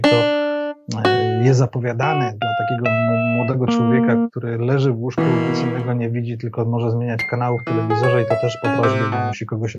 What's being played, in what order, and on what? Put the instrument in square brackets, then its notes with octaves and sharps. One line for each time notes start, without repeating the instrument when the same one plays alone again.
[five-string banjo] D4
F#4
[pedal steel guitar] F#4
F5
E5
A#3
[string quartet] B2 A#3 [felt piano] E3 B3
[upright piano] C7
E3
G#4
C#5
E5
C#4
C3
B2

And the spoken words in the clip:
kto E, jest zapowiadany dla takiego młodego człowieka, który leży w łóżku, nic innego nie widzi, tylko może zmieniać kanału w telewizorze i to też po prośbie, bo musi kogoś o